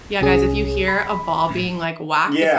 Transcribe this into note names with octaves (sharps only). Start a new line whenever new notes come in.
C2 C#4 G#4
B5